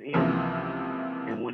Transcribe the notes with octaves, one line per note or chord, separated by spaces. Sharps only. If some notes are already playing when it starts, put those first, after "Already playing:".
C#2 C3 E3 F3 A#3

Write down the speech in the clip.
enemies. And when